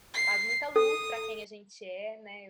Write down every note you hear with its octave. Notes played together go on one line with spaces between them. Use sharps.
C7
A4 D#6